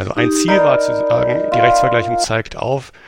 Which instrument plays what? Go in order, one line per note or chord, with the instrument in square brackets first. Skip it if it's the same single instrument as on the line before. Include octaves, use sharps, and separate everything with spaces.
[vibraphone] D#4 G4
[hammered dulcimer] D#4 A#4 [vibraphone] D5 B5
[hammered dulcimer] F4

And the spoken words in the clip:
Also ein Ziel war zu sagen, die Rechtsvergleichung zeigt auf,